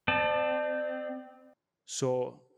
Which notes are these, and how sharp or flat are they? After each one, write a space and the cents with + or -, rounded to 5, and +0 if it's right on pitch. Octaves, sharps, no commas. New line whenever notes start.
C4 -20 D5 +35 A5 +0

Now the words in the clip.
So,